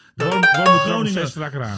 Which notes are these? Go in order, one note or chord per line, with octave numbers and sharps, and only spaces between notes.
A4
A#4
G5
F5
C#5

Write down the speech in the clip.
Dat Worm- Worm moet Groningen aan.